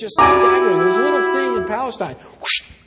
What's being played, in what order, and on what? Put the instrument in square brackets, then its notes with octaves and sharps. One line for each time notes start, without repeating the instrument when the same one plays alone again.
[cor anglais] E4 [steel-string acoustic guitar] F#4 G4 [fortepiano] D5 G#5 A#5 [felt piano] D6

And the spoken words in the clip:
just staggering. This little thing in Palestine, whoosh,